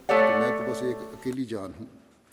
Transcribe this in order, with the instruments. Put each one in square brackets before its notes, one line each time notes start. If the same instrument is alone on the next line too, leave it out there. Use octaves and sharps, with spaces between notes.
[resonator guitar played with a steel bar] A3 A4 C#5 D5 F#5